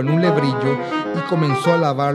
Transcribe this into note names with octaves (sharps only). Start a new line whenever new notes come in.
E4
G#3
B3
G#3
B3
F3
D#4
G#2
C#4
F4
G4
A#4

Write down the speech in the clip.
en un lebrillo y comenzó a lavar